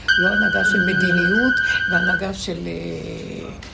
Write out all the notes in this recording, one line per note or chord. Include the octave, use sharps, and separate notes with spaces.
F#6 G6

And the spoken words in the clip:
לא הנהגה של מדיניות והנהגה של אה,